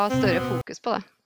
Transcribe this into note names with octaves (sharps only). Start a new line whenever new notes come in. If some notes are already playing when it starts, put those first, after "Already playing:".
C3 C4
B2
B3